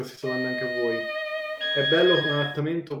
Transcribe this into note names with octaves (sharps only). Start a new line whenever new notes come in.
D#5
D#5 G#6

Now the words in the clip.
la stessa domanda anche a voi, è bello un adattamento